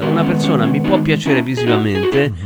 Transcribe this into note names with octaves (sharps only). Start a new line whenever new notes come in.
D#3 G#3 B3 F#4 A#4
C#4
C#4
C#4
B3 D#4
C#4 E4
G#4
D#4 F#4
G#4
F#4
E4 G#4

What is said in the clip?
una persona mi può piacere visivamente,